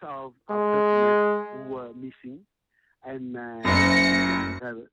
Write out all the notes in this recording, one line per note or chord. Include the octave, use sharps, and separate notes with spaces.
G#3
F#1 F#2 A#6 C#7